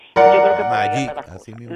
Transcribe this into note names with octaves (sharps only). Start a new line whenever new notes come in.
A#4 D5 F#5